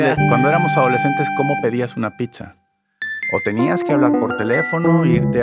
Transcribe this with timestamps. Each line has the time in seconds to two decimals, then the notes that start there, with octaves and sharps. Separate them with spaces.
0.17 D3 G3 G5
3.02 A6
3.23 C7
3.59 F4
3.89 D4
4.14 B3
4.31 F6
4.53 B6
4.84 E3
5.13 C#2